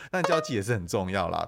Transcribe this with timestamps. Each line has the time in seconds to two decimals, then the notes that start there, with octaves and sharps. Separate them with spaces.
0.24 C#5
0.32 D#5